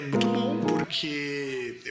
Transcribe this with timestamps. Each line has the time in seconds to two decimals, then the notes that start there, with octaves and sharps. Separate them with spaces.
0.13 A#2 G#3 B3 F4 A#4
0.63 F3 A#3 D#4 G#4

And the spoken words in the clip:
muito bom, porque